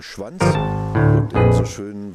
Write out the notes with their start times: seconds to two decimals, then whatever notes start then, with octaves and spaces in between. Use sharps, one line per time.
0.41 G1 F3 G3 A#4
0.55 G#1 A5
0.95 D2 A2
1.34 A#1 F2 G#4 B4